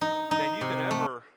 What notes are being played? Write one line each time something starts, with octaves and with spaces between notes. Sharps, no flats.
D#4
D#4
C3
A3